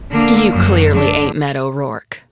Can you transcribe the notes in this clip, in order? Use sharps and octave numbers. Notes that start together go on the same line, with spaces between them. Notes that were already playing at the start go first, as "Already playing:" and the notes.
D3 A#3
F#2
D3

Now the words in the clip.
You clearly ain't met O'Rourke.